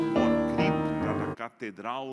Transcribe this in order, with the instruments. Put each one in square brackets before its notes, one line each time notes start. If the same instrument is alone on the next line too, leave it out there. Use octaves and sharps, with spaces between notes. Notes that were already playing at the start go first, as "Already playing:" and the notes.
Already playing: [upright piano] D#3 E4
D#2 D4
D#3 D#4
G1